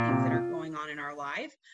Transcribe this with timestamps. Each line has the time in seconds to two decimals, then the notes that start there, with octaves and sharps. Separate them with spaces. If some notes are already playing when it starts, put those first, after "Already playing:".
Already playing: A#2
0.09 C3
0.32 F4